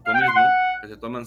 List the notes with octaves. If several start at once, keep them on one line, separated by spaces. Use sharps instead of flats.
F5
G5
F#5
C6
F#5